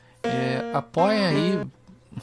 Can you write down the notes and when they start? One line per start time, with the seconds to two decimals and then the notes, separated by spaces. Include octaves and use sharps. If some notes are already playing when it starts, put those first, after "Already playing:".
0.24 A#3
0.98 C4
1.30 G3
1.35 G#3